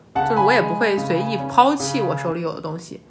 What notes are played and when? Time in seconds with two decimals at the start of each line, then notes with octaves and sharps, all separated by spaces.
0.15 C#3 F#5 A5
0.36 G#5 B5
0.57 G#3
0.97 C#3
1.39 C#4
1.80 C#3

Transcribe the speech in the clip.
就是我也不会随意抛弃我手里有的东西。